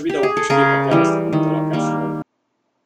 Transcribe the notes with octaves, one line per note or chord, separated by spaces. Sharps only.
G4
G#4
A4
C#3 G#4 A#4
E3 G3
D#3
G3 A#3